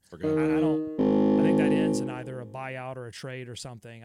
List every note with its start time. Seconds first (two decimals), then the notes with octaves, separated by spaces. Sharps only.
0.23 D#3
0.98 G#1